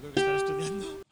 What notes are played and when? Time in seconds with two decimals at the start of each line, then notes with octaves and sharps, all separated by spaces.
0.17 G4